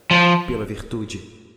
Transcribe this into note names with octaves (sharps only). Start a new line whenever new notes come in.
F3